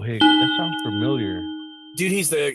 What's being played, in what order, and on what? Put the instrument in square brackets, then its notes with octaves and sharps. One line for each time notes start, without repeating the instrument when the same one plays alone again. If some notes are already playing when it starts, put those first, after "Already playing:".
[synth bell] D#4 G7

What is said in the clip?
Hicks. That sounds familiar. Dude he's the